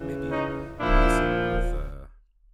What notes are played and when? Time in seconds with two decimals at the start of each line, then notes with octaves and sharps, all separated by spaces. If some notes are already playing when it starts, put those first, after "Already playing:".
Already playing: C#3 E3
0.30 C#4 D#4
0.79 A#2 F3 D4 E4